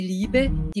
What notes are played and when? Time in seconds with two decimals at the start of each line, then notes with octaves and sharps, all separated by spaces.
0.24 F#3
0.35 F3
0.47 D#3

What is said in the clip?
Liebe, die